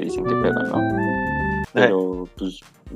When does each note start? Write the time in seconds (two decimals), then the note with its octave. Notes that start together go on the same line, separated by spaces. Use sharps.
0.09 F#4
0.25 B2 D5
0.41 A3
0.49 F#5
0.58 C4
0.74 A2 G5
0.90 G3 G5
0.98 A5
1.06 C4
1.24 D2
1.40 G3